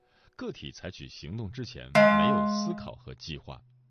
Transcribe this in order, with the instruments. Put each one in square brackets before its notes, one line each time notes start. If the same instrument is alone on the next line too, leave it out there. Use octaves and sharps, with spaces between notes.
[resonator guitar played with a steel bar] G#3 F5